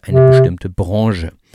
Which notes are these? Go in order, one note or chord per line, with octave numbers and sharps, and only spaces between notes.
C3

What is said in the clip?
eine bestimmte Branche,